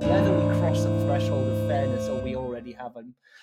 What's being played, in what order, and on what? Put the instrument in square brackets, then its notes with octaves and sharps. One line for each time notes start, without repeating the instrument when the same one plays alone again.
[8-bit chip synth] D2 A3 C5 [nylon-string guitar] G#2 E3 D4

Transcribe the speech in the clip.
Whether we cross the threshold of fairness or we already have, I'm,